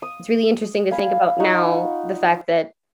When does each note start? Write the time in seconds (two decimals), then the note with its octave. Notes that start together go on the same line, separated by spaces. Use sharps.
0.02 D#6
0.91 F5 G#5 B5
1.40 D#4 F4 F#5 C#6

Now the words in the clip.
it's really interesting to think about now the fact that